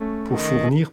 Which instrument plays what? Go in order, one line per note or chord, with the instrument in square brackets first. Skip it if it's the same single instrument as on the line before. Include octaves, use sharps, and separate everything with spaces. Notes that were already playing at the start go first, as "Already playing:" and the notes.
Already playing: [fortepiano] A3 C#4
[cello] D#3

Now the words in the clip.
pour fournir